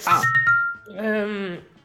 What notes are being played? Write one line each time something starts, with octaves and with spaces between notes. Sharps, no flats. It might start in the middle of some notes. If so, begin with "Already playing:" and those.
E6
A#6
A#6
F6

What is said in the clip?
Ah, ehm,